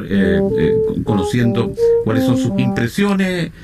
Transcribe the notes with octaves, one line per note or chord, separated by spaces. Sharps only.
G3
A4
G#4
G3
A#4
C4
G3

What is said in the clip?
eh, eh, conociendo cuáles son sus impresiones